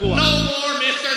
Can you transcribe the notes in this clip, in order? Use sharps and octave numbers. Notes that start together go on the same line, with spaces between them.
A1